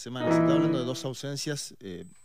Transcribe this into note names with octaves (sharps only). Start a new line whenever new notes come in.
A#2 E3 D#4 E4